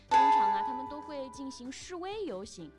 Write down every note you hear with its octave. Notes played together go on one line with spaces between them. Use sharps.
G#4 B4 A5